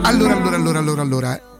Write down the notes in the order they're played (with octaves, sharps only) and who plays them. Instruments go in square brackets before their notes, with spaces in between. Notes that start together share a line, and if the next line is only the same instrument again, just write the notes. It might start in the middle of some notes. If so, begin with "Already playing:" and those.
Already playing: [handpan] F3 A3 E4 A4
[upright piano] C4
B3